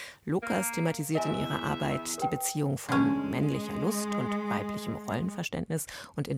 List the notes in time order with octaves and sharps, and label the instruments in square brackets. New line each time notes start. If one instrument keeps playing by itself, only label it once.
[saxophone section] A#3
[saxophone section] E2 E5 [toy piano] D#5 G#5
[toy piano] A#4 B4 G5
[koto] D3 C#4 [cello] G#3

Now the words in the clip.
Lucas thematisiert in ihrer Arbeit die Beziehung von männlicher Lust und weiblichem Rollenverständnis und in